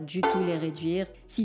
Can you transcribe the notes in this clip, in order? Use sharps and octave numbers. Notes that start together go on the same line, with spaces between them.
F4 G4 A4